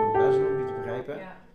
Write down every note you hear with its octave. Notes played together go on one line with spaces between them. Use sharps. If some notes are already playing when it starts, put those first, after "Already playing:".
Already playing: A4
G4